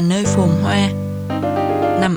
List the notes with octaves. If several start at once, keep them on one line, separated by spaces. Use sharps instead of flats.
G2 D3 G3 B3 D4
C4 D#4
D4 F4
D#4 G4
F4 G#4
D4 F4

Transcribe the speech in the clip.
nơi phồn hoa. Năm